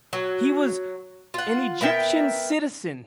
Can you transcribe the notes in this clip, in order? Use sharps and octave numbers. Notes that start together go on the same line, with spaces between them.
F#3
F4 F#5
B3 A#4 E5 G5